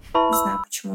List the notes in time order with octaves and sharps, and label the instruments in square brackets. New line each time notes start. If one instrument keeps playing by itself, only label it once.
[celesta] E4 B4 E5 A5 C#6 [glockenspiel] B5
[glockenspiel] E6